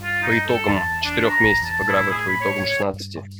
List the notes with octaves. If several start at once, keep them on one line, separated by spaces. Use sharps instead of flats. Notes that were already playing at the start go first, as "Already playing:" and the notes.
F4
D#4
A4
A5
D4
A#5
A5
E4
G#4
B5
C#5
C#5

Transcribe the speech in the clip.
по итогам четырех месяцев игровых, по итогам 16